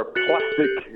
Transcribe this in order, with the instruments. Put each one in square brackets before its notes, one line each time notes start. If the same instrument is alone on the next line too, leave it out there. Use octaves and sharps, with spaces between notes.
[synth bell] F#4 [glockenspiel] F#6 A6 C#7 F#7
[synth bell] G4
A4
A4
[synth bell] G4 [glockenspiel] G6